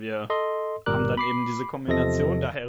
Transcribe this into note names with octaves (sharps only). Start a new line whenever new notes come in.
A4 D#5 C6
G1 A#2 G3 A#4 D6 F#6
B5 D6 C7
E2 C3 F3 A4 D#5 A#6